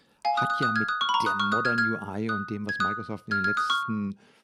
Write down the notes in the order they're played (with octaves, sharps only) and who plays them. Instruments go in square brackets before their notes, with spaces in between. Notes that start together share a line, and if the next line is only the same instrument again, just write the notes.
[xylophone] F5 G#5
D#6 F#6
D#6 F#6
D#6 F#6
F6 G#6
D#6 F#6
C#6 F6
B5
A#5 C#6
D#6 F#6
C#6 F6
D#6 F#6
F6 G#6
F6 G#6
D#6 F#6
G#6
D#6 F#6
F6 G#6
F6 G#6
D#6 F#6
C#6 F6